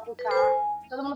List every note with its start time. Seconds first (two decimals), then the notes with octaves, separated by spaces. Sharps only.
0.19 B4
0.25 A4
0.31 C5
0.37 G#5